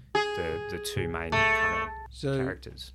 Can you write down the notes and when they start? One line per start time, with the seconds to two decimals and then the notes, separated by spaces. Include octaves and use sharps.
0.15 G#4
1.32 A3